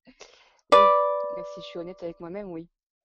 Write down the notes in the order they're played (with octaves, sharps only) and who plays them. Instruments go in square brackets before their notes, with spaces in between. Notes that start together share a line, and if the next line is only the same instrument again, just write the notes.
[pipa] B4 D5